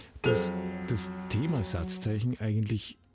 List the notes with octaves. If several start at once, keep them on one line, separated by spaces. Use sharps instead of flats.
F2 F#3 G#4 A4 C5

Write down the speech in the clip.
dass das Thema Satzzeichen eigentlich